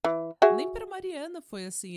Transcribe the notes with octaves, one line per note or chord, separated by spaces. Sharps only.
E3
F#4 G#4 E5